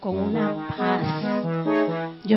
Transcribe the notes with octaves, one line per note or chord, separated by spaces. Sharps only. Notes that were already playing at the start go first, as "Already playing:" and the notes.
F#2
D#3 G#3
D#3
G#3 B3
D#3
G#3 B3
E3
A3 D#4 G#4 C#5
E3